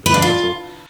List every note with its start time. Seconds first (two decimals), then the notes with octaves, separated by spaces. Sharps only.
0.06 B4
0.14 D4
0.22 F4